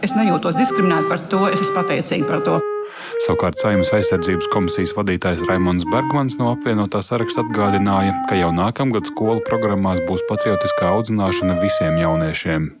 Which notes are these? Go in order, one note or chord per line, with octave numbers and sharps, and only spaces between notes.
C4
C4
C4
G4
G4
G#4
A#4
C5
C5
C5
A#4
G#4
G#4
F4
D#4
D4
F4
D#4
D4
C4
C4
D4
D#4
G#4
A#4
C5
C5
A#4
D5
F4
D#5
D#5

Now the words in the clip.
Es nejūtos diskriminēta par to, es esmu pateicīga par to. Savukārt Saimnes aizsardzības komisijas vadītājs Raimons Bergmans no apvienotā saraksta atgādināja, ka jau nākamgad skolu programmās būs patriotiskā audzināšana visiem jauniešiem.